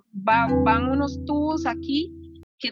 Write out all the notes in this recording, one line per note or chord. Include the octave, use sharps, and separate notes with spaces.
F2 C#3 F#3 C4 A6
E2 D#3 C4 D4 B4 G#5
E4